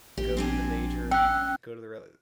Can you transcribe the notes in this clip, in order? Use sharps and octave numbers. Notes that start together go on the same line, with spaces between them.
A#1 G4
C4 D4 G#5
C#4 G5 E6 F#6